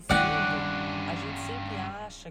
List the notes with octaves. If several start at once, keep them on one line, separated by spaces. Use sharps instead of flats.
G2 D#3 C#4 E4 D5 F#5